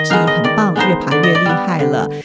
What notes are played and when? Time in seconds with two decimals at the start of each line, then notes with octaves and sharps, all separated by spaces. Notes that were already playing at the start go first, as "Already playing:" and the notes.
Already playing: D#3 D#5
0.10 G#3 B3 D#4 F5
0.27 D#5
0.44 D#3 D5
0.76 G#3 B3 D#4 C5
1.11 D3 D5
1.23 D#5
1.35 D5
1.46 G3 B3
1.79 D3